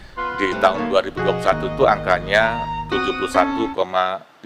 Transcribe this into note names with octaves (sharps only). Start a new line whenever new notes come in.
B3 F4 B4 C6
C3 G3 A3 B4
D#3 G3 A3 A#3 F4 C#5
B2 F3 F#4 G#4 D#5
G#1 D#3 A#3
A#5
B3 C4 F#4 F#5 D#6
C#4 A4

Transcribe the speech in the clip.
di tahun 2021 itu angkanya 71,57